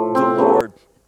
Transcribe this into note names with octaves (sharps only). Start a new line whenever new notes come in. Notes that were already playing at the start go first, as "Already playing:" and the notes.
Already playing: A2 F3 A3
C4
C#3 F#3 A3 B3